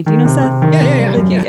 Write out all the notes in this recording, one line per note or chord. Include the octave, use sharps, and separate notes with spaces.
D#3
C3
C3
D#3
C3
G3
F#2